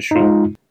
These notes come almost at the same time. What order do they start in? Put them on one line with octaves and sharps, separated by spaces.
D#4 F4 G#3